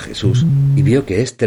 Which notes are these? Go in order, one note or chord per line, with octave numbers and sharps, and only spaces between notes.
A#2
B2
E3
C#3